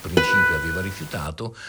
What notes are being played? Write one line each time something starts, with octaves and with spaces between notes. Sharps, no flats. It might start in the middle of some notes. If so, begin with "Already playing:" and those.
B4